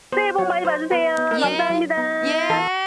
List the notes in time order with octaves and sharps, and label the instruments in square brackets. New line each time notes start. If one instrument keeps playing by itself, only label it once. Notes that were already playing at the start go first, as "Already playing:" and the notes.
[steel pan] B3 C5
F#3 C#5
F#3 C5
B3 B4
B3
A#4
F#3
F#3
B3
B3
E3 A4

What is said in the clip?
새해 복 많이 받으세요. 예. 감사합니다. 예.